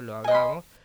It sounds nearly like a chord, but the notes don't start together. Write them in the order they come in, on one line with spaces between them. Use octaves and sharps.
G#5 D#5 C6 B5